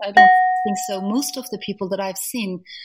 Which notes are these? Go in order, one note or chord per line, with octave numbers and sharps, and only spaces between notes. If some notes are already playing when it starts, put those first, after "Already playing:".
F#5 A#6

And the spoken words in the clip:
I don't think so. Most of the people that I've seen,